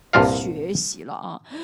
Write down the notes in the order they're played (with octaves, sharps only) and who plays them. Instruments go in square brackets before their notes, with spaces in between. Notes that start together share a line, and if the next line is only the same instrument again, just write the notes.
[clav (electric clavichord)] C2 G2 A#2 F4 A#4 F5